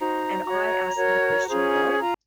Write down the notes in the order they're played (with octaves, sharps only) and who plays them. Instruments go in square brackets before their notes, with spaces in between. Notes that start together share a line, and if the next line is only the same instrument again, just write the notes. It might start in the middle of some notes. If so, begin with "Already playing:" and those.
Already playing: [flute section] D#4 F#4 C5 A#5
F#4 C#5
F#4 A#4 C#5
C#4 F4 G#4 C5
F4 A#5